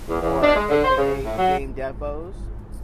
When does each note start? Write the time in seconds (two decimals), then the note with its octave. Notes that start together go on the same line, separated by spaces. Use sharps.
0.08 E2
0.21 E2
0.43 D4
0.55 G#3
0.70 D3
0.84 C5
0.97 C#3
1.23 A2
1.37 F#3